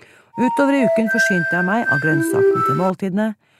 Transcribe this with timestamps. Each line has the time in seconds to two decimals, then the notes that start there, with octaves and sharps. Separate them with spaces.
0.35 A#5
0.79 E5
1.08 G6
1.84 G6
2.11 E4
2.29 G4
2.53 E6